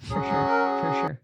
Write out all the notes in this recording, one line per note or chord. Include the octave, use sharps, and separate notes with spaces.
F#3 C#4 F#4 G#4
G#4
A#4
G#4
G#4